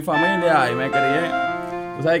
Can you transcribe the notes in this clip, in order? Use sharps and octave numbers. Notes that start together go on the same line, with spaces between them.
E4 A5
F3
A4
C4 F5
E4
F5
F3
F4